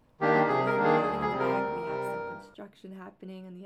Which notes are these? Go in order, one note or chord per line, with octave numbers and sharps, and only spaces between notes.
D#3 A#3 D4 G4
C3 G#4
A#4
D#3 A#3 D4
G#4
D2 G#4
G#4
C3 G3 C4
A#4
D2
C3 G3 C4
G2